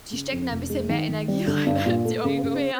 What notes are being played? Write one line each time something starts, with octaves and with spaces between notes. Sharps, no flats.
C#3
F2
F1
G#3
D#3
D#3
G3
D3
G2
A#2
A3
C#3
C#3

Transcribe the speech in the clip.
die stecken da ein bisschen mehr Energie rein als die Europäer.